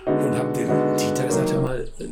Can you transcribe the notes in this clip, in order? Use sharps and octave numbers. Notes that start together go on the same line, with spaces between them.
D3 G#3 B3 D#4 F#4
D3 G#3 B3 D#4 F#4
D#3 F#3 A#3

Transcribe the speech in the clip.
und habe dem Dieter gesagt, hör mal,